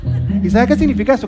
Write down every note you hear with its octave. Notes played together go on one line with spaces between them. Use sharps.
D#1 F2 B2
E2 G3 G#3